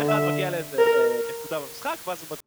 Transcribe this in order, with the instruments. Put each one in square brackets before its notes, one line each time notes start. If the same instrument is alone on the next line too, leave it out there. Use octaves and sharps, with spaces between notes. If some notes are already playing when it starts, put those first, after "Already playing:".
Already playing: [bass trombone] D3
[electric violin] E5
A#4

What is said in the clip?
אחד מגיע לאיזה אה, נקודה במשחק ואז הוא